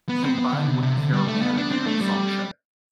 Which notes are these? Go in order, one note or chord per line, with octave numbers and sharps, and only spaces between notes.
B3
C4
B3
D3
C3
C3
D3
G3
A3
B3
D4
C4
A3
G3